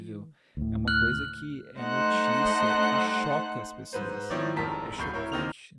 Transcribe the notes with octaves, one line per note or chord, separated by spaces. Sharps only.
D2 A2
F6 F#6 F#7
A3 D#4 C5 F#5 F#6
G#2 B4 C5
D#3 F3 E4 C#5 D5
F1 G#2 A#4 A5 B6
D1 B5 C#6 G6 C7
E4 A#4 C#5
D#2 C4 D#4 F6 F7